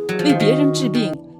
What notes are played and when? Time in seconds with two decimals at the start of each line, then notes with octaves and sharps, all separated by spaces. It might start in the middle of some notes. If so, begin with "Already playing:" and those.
Already playing: G#4
0.09 F#3
0.19 F3
0.29 D#3
0.35 F4
0.40 D#3 F#4
0.95 D#3